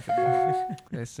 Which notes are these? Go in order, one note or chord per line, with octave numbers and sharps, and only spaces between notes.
F5
F#4
F#5